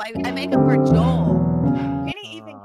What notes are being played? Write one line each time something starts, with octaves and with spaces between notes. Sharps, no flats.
F#2
D3 G3 C4
E2
B2 F#3
C#3